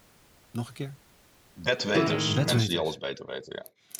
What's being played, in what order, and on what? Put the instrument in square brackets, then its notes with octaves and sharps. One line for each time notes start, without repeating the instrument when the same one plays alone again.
[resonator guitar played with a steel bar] C#3 E3 B3 [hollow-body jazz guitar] E4
[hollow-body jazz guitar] A2 D#3 [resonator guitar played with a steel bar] G#3
[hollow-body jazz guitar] C2 A2 F#3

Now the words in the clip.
Nog een keer? Bedweters. bedweters. Mensen die alles beter weten, ja.